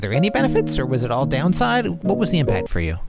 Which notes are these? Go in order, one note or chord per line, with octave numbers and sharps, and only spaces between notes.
C#5 F5
D#3 A#3 D#4
D#3 A#3 D#4
C#3 F#3 A#3 C#4 B4 D#5
A#4 C#5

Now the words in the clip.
there any benefits, or was it all downside? What was the impact for you?